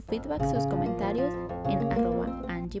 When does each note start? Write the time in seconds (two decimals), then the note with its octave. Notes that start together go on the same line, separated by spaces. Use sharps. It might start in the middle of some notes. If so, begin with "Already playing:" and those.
0.08 F2
0.24 F2
0.40 C#3
0.55 C#3
0.71 F3
0.86 A#3
1.02 F3
1.18 F3
1.34 F2
1.49 F2
1.65 C#3
1.80 A#3
1.96 A#3
2.11 F2
2.27 C4
2.43 C4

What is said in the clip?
feedback, sus comentarios en arroba Angie